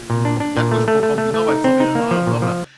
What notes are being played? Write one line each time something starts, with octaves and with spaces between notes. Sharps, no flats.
A#2
D4
D4
A#2
A3
A3
A3
A3
A3
D#4
C4
D#4
A#3
F3
A#2
F3